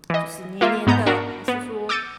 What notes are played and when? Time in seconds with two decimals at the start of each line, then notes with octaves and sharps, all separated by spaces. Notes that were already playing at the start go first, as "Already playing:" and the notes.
0.10 E3 D#5
0.61 A#3 F4 E5
0.87 G#2 B3 A#5 G6
1.06 D4 F#4 A#4
1.48 B3
1.89 D6 E6 G6 A6 C#7 D#7